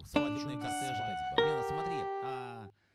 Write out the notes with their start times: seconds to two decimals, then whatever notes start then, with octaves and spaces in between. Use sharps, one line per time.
0.16 D4
0.61 F#5
1.38 G4 A#4